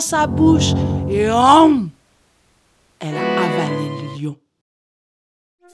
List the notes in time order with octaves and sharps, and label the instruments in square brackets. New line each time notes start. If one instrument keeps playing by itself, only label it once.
[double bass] F#1 D2
[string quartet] F3 G#3 B3 D4 E4 F#4
A2 C6